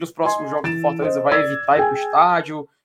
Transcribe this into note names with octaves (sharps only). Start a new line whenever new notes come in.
D#5 G#5 C6
E3 A6 D7 E7
C5 D#5
D5 E6 G#6 A6
G#4 G5 G#5